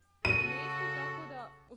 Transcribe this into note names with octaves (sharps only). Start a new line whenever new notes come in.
C#3 F#4 A4 D#7